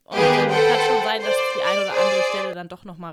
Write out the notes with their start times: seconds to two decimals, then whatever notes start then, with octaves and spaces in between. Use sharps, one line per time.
0.16 D#3 A#3 B3 G4 G#4 B4
0.52 A4 B4 C5 F#5 G5
1.20 C5 D5
1.62 D5
1.92 G#4 C5 D5